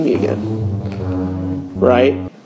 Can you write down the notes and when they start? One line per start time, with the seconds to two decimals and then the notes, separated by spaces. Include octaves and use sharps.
0.14 G2
0.23 G#2
0.43 A2
0.61 G2
0.80 G2
0.99 F#2
1.75 F#2